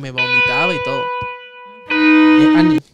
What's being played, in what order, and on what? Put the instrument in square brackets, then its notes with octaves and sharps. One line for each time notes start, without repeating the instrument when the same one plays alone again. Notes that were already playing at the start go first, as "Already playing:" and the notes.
[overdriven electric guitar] B4
[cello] D#4 [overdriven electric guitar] B4